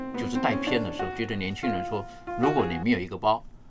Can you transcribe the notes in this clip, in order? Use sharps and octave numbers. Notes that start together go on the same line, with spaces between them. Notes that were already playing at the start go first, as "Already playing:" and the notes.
Already playing: C4
B3
C4
C#4
D4
F#4
F4
F4
F#4
G#4